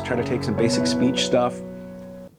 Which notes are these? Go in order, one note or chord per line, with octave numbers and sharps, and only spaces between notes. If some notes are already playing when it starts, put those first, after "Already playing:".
Already playing: F#1 E5
C#3
F#2
B2 C#5
B4
E4
B4
F#3 B4
C#5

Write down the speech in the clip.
Try to take some basic speech stuff